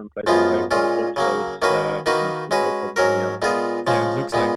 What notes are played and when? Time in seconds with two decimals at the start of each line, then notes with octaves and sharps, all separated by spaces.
0.27 F#2 F3 G#3 B3 F4
0.71 A#2 G#3 C#4 F4
1.16 C#3 F#3 A#3
1.62 D#3 A#3 C#4 F#4 B4
2.06 D#3 A#3 D#4 F#4 B4
2.51 G#3 C#4 F#4 B4
2.96 G#2 F#3 C#4 F#4 A#4
3.42 A#2 G#3 B3 F4 G#4
3.87 C#3 F3 G#3
4.33 A#2 G#3 B3